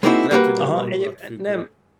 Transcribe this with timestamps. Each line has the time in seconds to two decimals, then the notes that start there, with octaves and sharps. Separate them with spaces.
0.03 G#3 A#3 C4 D#4 E4 F#4
0.31 G3 A#3 F#4 A#4 B4